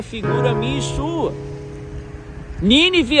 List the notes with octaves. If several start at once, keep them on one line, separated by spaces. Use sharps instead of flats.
C#3 D#4 F4 B4